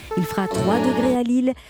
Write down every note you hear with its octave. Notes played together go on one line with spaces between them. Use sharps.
A4
F#2 A2
D4 G#5 A#5